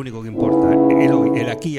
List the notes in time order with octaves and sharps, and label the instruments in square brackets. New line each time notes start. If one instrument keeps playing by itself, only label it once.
[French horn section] C#3 A3 B3 C#4 D#4 E4